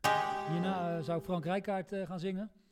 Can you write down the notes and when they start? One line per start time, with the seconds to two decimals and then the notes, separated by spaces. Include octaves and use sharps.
0.04 G#3 G4